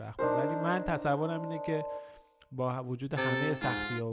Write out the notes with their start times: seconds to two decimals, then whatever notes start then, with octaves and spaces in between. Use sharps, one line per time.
0.19 D4 D#4 A#4 C5
3.17 C3 A4
3.62 G#2 F4